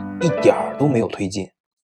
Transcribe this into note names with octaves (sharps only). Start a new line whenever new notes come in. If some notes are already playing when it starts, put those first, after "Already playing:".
Already playing: G2 B3
B4
D5
A3 E5
A2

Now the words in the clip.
一点儿都没有推进，